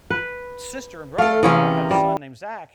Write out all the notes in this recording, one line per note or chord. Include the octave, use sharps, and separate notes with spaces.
B4
A3 A4 F5
C3 E3 A#3 B3 C#4 G#4
G3